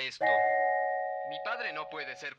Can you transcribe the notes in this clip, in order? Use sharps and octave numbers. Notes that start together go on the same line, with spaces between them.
C#5 D#5 F#5 G#5 A#6 C7